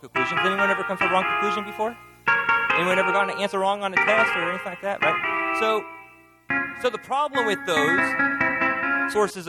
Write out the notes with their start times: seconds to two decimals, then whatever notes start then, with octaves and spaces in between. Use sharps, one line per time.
0.16 E4 G4
0.37 F4 G#4
0.58 G4 A#4
1.01 E4 G4
1.22 F4 G#4
2.28 A#4 C#5
2.49 A#4 C#5
2.70 G#4 C5
2.91 G4 A#4
3.97 G4 A#4
4.07 G#4 C5
4.18 G4 A#4
4.28 G#4 C5
5.02 F4 G#4
5.23 E4 G4
6.50 C#4 F4
7.35 C#4
7.77 C#4
7.88 C#4
7.98 C4 E4
8.19 C#4
8.41 C4 E4
8.61 C4 E4
8.83 C#4 F4